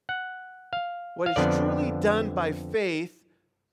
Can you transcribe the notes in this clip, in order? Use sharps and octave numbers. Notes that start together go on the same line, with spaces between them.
F#5
F5
F5
F2 D3 F3 B3 D4 D5